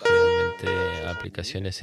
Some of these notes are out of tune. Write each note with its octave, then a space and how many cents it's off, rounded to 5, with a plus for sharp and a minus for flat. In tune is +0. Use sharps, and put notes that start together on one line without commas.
A#4 +10
A#4 +25